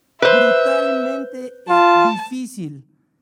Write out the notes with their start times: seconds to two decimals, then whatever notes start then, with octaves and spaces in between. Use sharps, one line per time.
0.22 B4 C5 E5
1.70 F4 A5